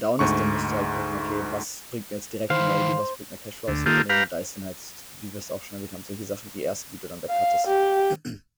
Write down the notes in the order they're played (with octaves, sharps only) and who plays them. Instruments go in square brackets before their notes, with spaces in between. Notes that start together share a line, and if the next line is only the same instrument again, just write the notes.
[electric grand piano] D2 G#2 C#6
[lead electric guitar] D#3 E3 [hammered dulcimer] C5 [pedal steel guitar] F5
[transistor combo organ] D2
D#3 A#3 F4 G4 A4
G4 B4 F5 A#5
[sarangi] F5
G4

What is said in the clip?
down ist, dann musst du halt gucken, okay, was bringt mir jetzt direkten Value, was bringt mir Cashflow aus Unternehmen und da ist dann halt, wie wir es auch schon erwähnt haben, solche Sachen die ersten, die du dann wegcuttest.